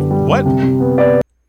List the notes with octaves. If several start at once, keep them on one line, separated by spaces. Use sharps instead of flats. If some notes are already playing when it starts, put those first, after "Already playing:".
Already playing: F#2 D3 G3 B3 G4
G3
G3
C3
C3
B3
B3 B4 D5